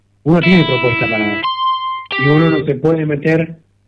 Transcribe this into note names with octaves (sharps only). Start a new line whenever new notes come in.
E4
C6
G4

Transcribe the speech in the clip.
uno tiene propuesta para dar. Y uno no se puede meter